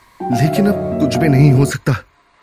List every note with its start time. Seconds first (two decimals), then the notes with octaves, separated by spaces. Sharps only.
0.20 F#3 G5
0.32 F5
0.44 D3 E5
0.56 C#5
0.67 F#2 D#5
0.91 A#3 E5
1.14 F#3 F5
1.38 D3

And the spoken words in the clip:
लेकिन अब कुछ भी नहीं हो सकता।